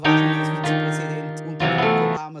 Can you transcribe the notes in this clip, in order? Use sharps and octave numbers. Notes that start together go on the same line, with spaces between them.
D#3 D4 D#4 G4 C#5 G5
D#3 F4
C3 E3 F#3 F4
A3 B3